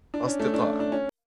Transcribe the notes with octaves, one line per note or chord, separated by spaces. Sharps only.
D4
C#4
A3
D4
D4
C#4